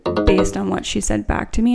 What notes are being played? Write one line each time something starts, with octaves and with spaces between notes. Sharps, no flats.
F2
G#2
D#3
G2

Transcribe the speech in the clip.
based on what she said back to me.